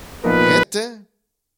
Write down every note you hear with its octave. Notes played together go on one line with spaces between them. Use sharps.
A#2 F3 B3 D#4 A#4 B4